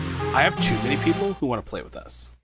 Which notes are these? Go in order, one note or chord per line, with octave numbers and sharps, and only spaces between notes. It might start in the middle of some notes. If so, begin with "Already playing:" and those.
Already playing: F2 C3 D#3
G#4
A2 F3 G#3 G4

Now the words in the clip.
I have too many people who want to play with us.